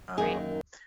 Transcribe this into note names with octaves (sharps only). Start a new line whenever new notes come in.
F#2 D#3 A#3 G#4